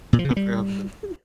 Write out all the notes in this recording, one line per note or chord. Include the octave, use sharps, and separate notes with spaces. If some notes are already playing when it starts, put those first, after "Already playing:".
A#2
F3
C#3
B3
G3